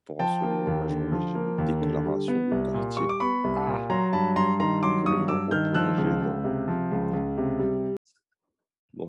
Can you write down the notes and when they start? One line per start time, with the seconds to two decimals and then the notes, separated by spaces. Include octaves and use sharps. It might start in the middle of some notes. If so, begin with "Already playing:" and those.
0.19 F3 G5 A5
0.43 A#3
0.67 D#2
0.89 D3
1.12 F3
1.35 A#3
1.58 D#2
1.82 D3
2.05 G3
2.28 B3
2.51 C2
2.74 A#2
2.97 G3 C#6
3.09 D6
3.20 B3 B5 C#6
3.44 C2
3.67 A#2
3.90 F#3 A#5 C6
4.13 G2 A5 B5
4.36 G2 A#5 C6
4.60 D#3 A#5 C6
4.83 F#3 C6 D6
5.05 G2 C#6 D#6
5.28 G2 D6 E6
5.51 D#3 F6 G6
5.74 F3 E6 F#6
5.98 C#2
6.21 C#2
6.44 C3
6.68 F3
6.91 C#2
7.13 C#2
7.37 C3
7.59 G3